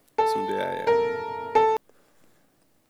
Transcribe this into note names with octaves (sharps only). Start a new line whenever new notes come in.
A4
A#4
A4